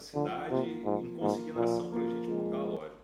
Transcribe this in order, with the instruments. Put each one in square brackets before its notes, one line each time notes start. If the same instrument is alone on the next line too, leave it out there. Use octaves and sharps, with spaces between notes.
[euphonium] D3 [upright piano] F3
[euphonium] C3 [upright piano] A#3 F4
[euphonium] G#2 [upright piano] F3
[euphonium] G#2 [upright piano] A#3 F4
[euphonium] A#2 [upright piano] F3
[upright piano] A#3 F4
[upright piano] F3 [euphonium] G#3